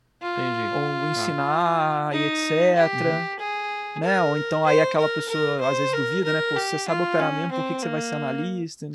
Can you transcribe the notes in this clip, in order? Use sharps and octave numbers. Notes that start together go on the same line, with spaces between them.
F4
D#4
G4
G#4
A#4
C5
A#4
A#4
C5
A#4
A#4
G4
F4
C#4
C4
A#3